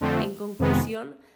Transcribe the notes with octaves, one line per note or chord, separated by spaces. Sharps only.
F2 D3 F3 A3 C4
F2 C3 D#3 G#3 B3